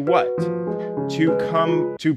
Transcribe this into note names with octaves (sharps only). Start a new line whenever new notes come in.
F#4 B4
F3
G#3
C#3
G#3 B4
B4
F4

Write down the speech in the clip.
what? To come to